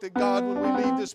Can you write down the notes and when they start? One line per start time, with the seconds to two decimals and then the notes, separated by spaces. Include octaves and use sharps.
0.16 B3
0.56 D4
0.64 C4
0.75 B3
0.84 C4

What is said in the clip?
that, God, when we leave this